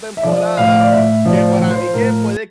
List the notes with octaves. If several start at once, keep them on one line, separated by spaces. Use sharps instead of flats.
E5
F3 D5
A2 F5
D5
A2 E5
F3 D5
C5
F3
C5
A2 A#4